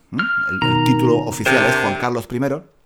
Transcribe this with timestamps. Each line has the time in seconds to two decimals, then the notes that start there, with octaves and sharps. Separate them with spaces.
0.19 F6
0.62 B2 D#3 A#5
1.46 C3 D4 G4 A#4 C5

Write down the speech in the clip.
el, título oficial es Juan Carlos I,